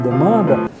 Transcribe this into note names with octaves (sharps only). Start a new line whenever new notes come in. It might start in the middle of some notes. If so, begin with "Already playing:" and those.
Already playing: C3 F3 E5
C3 F3 F5
A2 F3 B4